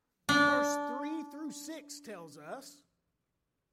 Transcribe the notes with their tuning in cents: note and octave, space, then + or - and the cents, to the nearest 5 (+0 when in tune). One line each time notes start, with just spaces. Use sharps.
D4 -20